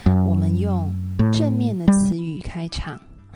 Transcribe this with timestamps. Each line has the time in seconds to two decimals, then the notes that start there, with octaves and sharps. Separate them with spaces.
0.06 F#2
1.19 A2
1.88 G3